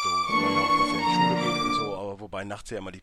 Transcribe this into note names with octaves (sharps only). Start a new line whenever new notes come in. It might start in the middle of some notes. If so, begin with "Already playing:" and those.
Already playing: D6
E3 A#3 D4 C#6
D3 F3 A#3 A#5
D6